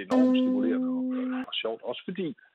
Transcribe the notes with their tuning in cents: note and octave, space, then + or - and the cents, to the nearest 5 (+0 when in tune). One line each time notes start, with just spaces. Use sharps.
C4 -40